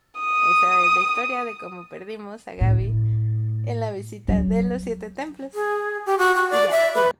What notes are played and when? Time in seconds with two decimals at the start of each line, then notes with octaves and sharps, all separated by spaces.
0.21 D#6
2.61 A2
4.28 F#3
5.54 G#4
6.06 G4
6.18 F#4
6.36 F#4
6.51 D5
6.71 E5
6.95 B4